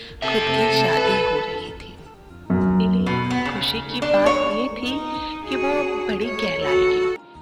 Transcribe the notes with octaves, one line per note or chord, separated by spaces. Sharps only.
C3 A4 E5
B4
F#2
B2
B3
C#3
D4
C#5
D#4
F#4 G#4
C#5
F#4 A4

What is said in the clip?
खुद की शादी हो रही थी। लिए खुशी की बात ये थी कि वो बड़ी कहलाएगी।